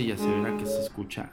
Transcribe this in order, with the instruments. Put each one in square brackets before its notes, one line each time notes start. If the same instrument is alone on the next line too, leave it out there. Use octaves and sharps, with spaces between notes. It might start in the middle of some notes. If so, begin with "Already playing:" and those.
Already playing: [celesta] D4 F#4 A4 D5
[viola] G#3 [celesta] D4 F#4 A4 D5
[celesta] E4 A4 C#5